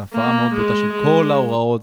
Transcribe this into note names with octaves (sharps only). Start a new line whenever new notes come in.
A#3
G#3
G#3